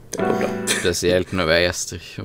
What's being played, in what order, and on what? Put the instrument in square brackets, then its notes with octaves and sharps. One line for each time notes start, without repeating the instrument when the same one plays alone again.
[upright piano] A2 G3 B3 F#4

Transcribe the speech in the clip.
det går bra. Spesielt når vi er gjester.